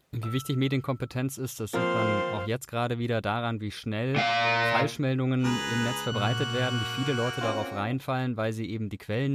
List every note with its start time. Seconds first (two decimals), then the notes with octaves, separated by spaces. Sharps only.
0.23 E6
1.73 F3 A#3 C4 C5 F5
4.16 A#2 F5
5.44 C#2 G#4 B4 A#5 F#6
6.12 A#2 A#3 F#4
7.41 C4 C#4 F4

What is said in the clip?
Wie wichtig Medienkompetenz ist, das sieht man auch jetzt gerade wieder daran, wie schnell Falschmeldungen im Netz verbreitet werden, wie viele Leute darauf reinfallen, weil sie eben die Quellen